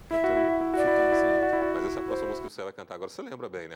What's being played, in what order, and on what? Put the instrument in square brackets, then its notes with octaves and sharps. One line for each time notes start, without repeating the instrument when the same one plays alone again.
[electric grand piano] E4 [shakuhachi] E5
[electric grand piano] F#4
E4
F#4
E4
[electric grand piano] F#4 [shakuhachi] D5
[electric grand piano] E4
F#4
E4
F#4
E4
F#4
[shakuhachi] C5